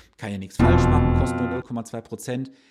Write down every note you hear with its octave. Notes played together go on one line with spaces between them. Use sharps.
E1 F2 B2 F4